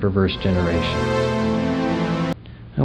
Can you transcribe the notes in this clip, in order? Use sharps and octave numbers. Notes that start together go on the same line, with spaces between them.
E2 B2 A3 C5
A4
F2 E3 A3 C4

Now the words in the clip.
perverse generation. Now,